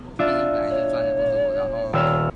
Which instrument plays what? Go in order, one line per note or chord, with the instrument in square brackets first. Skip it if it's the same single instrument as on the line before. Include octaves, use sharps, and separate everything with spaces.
[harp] D4 F4 E5
[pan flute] C#5
[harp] D#1 E6 F6 [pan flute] C#5